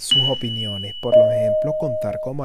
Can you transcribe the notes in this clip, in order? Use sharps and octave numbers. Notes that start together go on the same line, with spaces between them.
F#7
D#5